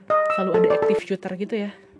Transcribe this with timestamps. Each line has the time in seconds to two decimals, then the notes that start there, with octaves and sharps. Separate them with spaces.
0.10 D#5
0.30 E6
0.54 A4
0.70 D5
0.82 A4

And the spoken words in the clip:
selalu ada active shooter gitu ya.